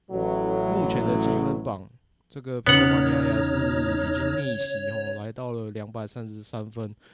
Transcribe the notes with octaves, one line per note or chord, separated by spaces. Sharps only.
A1 A2 F#3
E2 C#3 B3 D#4 C#5 F#5 F6